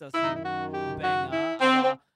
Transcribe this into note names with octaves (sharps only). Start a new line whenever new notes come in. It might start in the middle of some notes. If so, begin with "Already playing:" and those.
F#2 D#3 E4
D#4
E4
F#4
G4
F#4
E4
C4
C4